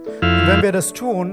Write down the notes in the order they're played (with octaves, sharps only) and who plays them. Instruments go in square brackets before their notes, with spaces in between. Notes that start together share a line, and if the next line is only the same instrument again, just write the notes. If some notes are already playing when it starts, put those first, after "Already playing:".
[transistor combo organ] F2 E4 F5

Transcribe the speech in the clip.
Und wenn wir das tun,